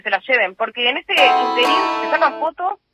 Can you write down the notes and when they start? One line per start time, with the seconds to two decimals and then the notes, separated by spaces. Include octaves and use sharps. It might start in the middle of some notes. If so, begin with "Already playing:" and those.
1.17 C4 E4 F#4 G#4 A4
1.63 D3 A3 D#4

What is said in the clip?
se las lleven, porque en este interín se sacan fotos